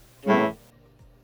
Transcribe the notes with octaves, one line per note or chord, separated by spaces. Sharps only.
A2 C#3 E3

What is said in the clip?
怎么了？